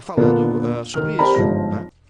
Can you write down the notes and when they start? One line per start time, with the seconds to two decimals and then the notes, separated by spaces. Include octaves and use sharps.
0.17 A#2 D3 A#3 B3 D4 F4
0.94 D#3 F6
1.19 C4 G4 A#4 D5 A#5 B5
1.35 G1 G#2 F3 A#6